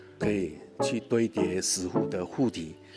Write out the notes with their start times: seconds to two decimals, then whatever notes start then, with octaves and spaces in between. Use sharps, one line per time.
0.22 G#1 F#2 E3 G#3
0.79 B2 G#3 C#4 G#4 C#5
1.37 D#3 G#3 D#4 A4
1.95 D#3 A3 C#4 E4 A4